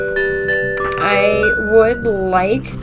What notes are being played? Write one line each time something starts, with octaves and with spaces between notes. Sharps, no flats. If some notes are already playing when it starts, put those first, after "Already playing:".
Already playing: G4 B4 D5 F#6
G4 A6
B4 D5 A6
G4 D6
E6
B4 D5
F#6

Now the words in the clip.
I would like